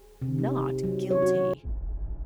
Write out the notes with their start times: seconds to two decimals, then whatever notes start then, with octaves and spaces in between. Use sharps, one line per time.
0.22 C3
0.38 D#4
0.83 F#3
1.11 C#5
1.22 F#4